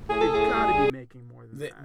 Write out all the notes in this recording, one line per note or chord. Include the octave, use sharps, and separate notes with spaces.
A2 G#4
A4
A2 G#4
G3